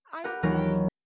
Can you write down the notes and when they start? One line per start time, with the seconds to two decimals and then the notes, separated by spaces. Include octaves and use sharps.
0.24 G4 A#4 B4 F#5
0.42 D#2 E3 F#3 D#4 F4 A#4